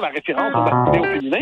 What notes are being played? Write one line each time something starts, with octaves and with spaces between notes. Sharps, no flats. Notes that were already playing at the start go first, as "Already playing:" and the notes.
C#4
A#2
B2
D2
G4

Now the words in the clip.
la référence au masculin au féminin.